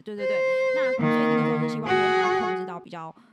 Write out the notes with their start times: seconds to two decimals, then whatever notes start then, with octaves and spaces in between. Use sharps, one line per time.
0.20 C5
1.00 D#3 A#3
1.86 F#4 G#4